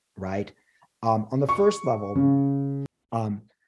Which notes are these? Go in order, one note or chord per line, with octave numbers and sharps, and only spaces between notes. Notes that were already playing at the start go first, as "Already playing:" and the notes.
C#6
C#3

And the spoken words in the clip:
right? Um, on the first level um,